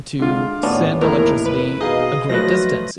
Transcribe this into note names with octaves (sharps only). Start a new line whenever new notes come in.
D3 G#3 F4
D#2 A2 B3 C#4 D4
E2 A2 A#4
F2 B4
B2 D#4 G#4 D#5 F5
F3 F#3 A3 B4 A#6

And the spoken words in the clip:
to send electricity a great distance.